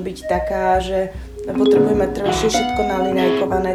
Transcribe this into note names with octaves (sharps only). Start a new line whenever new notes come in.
D#5
A#2 D3 B3
D3 E3 F#3 F#4 F#5
B3 F5 F#5
E4 C#5 E5